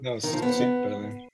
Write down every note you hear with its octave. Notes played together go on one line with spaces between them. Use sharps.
D#3
F3
B3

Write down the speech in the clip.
Não, super, né?